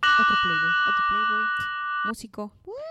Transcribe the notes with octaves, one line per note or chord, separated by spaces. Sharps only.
D6 F#6 A#6 F#7